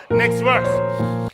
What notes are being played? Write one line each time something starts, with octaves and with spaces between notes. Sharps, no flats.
A#2 F3 A#4
C5
C#5
C5
A#2 F3